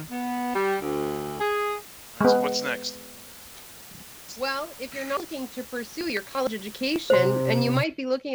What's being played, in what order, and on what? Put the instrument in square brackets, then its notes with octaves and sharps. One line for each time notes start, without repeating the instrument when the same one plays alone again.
[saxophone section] B3
G3
D2
G#4
[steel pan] G#3 B3
[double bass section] C3 [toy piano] C5 C6